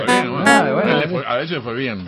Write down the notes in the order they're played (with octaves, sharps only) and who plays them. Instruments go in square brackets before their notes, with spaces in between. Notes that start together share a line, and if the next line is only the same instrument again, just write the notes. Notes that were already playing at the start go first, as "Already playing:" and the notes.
[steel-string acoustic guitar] F#3 [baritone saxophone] B3
[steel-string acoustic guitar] A3 [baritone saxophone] C#4
[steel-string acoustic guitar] B3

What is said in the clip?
Fue bien, bueno. Ah, bueno, a, él le fue, a él le fue bien.